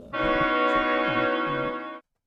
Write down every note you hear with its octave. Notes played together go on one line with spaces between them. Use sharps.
E3 B3 C#4 D#4 F#4 C#5